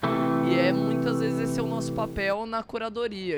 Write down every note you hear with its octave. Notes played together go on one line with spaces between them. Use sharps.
C3 E3 A3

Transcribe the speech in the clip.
E é muitas vezes esse é o nosso papel na curadoria.